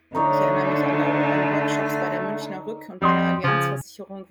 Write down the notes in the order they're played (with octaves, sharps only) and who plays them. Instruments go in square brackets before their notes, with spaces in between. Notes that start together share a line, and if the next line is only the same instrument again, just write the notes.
[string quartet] D3 [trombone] A3 [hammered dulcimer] D#4 C#5 D5
[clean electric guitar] F2 D#5 C6 [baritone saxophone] G3
[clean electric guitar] C#3 G#4 [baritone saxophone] F3